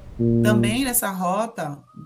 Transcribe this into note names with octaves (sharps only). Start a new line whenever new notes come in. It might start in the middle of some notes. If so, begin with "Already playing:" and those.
A#2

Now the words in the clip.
Também nessa rota